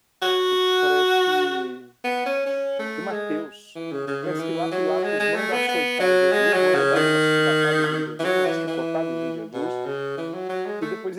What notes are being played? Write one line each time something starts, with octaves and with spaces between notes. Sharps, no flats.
F#4
B3
C#4
C#4
A3
G#3
E3
C#3
C#3
D#3
E3
F#3
G#3
G#3
A3
B3
B3
F#3
G#3
F#3
C#3
E3
D#3
E3
F#3
E3
E3
B2
C#3
E3
F#3
F#3
G#3
A3